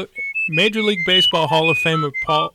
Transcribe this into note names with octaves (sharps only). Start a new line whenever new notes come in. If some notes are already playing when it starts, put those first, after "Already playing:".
C#7
E7
D#7
C#7
C7
F#7
B5
A5
D#7
E6
C7
D6